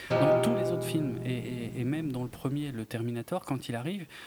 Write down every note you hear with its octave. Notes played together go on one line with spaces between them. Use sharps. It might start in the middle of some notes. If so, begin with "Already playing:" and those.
B2 E3 F3 G#3 D#4 G4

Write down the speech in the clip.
dans tous les autres films, et même dans le premier, le Terminator, quand il arrive,